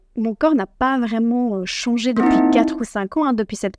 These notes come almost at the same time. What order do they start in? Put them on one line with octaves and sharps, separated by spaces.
A#3 C4 E4 D#4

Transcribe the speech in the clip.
mon corps n'a pas vraiment euh, changé depuis 4 ou 5 ans, hein, depuis cette